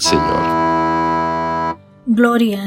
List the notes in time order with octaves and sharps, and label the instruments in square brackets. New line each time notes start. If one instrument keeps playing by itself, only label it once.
[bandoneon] E2 E4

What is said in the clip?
Señor. Gloria